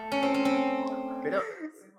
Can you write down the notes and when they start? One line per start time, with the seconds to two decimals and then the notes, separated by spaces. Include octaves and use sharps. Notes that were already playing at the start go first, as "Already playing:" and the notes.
Already playing: A3
0.12 C#4
0.23 C4
0.34 C#4
0.45 C4